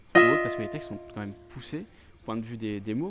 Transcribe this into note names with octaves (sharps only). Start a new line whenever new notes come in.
F4 D#5 E5